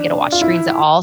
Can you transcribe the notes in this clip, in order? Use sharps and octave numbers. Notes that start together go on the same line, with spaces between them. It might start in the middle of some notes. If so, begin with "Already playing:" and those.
Already playing: D4
F4
E4